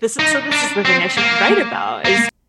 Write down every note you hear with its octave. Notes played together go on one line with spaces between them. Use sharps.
D#4
D4
C4
A#3
A#3